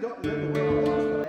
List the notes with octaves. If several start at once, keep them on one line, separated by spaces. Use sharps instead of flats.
D3 D#4
A3
D4
D4